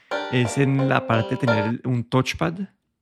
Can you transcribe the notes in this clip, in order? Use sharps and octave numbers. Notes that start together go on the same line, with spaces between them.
D4 G4 A#4
A#3
C4
G3
D4 A#4 D5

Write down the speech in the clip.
es en la parte de tener un touchpad.